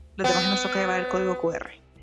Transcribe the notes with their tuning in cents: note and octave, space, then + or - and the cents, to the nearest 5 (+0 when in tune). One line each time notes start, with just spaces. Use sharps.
B3 +30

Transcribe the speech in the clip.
Los demás nos toca llevar el código QR.